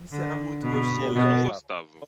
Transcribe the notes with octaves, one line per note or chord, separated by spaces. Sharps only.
D3
B2
B2